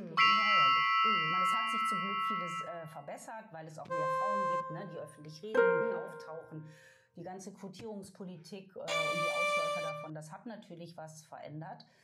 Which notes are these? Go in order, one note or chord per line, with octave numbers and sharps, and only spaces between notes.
C#6 E6 B6 C7 D7 F7
C5
A#4 C5
D5 D6